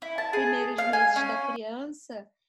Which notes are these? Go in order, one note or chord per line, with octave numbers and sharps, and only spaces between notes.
E4
A5
G#4
F5
G#5
C#4